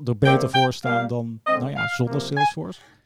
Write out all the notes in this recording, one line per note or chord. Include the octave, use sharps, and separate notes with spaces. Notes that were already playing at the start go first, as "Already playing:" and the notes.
C3 G3 A#3 G5
G5
A#2 G3 A#3 F5
D3 G#3 C4 D#5
F5
C3 F3 A#3
G#5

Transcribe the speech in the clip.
er beter voor staan dan, nou ja, zonder Salesforce?